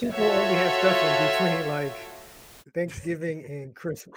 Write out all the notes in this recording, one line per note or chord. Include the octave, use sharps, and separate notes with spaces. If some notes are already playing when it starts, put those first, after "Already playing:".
F4 F#4 A4 C#5 E5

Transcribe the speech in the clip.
People only have stuff in between like Thanksgiving and Christmas.